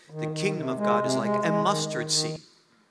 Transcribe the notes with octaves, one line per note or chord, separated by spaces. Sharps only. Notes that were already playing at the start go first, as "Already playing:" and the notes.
D#3
D#3
C3
G#3
C3
G#3
G#3
D#3
D#3
D#3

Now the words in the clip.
the kingdom of God is like a mustard seed.